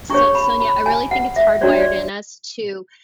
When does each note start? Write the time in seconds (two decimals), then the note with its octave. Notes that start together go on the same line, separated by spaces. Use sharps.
0.10 D4 G#4 C#5 C#6
0.35 B5
0.60 B5
0.86 G#5
1.11 F#5
1.36 E5
1.61 D4 F#4 C#5 D5
1.80 D5